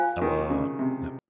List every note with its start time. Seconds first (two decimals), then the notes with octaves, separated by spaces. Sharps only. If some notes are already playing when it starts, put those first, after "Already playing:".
Already playing: F4 C5 F5 G#5
0.21 D#3
0.50 C#3
0.79 C3